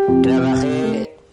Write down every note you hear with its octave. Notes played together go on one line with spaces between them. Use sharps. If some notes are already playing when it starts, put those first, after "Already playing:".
Already playing: G4
F2
F2
C3
C3
C3
A3